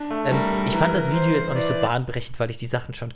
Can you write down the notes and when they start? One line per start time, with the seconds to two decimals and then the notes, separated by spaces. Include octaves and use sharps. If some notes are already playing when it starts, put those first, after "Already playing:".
Already playing: D4
0.10 A3
0.31 G3 A#4
0.73 E3 A#4
1.14 C5
1.55 E3 D5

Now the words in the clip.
Ähm, ich fand das Video jetzt auch nicht so bahnbrechend, weil ich die Sachen schon